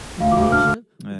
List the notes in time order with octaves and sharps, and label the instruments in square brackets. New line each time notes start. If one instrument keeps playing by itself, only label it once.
[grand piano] D2 [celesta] F5
[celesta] D6
[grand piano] D2
[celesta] D6
[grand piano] D3 [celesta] F6